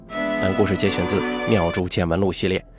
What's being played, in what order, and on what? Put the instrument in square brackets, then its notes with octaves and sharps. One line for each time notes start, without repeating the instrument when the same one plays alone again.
[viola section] G#3 B3 D4 E5
D3 F#3 B3 D5